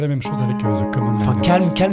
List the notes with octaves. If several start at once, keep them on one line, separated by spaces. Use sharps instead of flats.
G#3
D#4 G#4 C#5
G#3
D#4 G#4 C#5